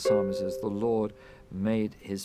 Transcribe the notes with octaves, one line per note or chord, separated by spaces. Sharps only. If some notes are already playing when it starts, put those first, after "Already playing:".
G4 C5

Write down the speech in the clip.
psalmist says, The Lord made his